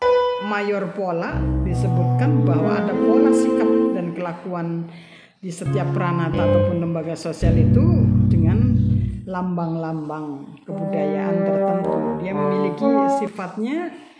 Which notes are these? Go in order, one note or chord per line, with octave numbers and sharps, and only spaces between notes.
B4
C2 D#4
B2 F#5
C#4 D4 A4
G#3 A3 A#4 F5
A#3 C4 E4 A4
C#3 F4
G2 C5
B1 G2 A#2
G3
D#2
D3
C#4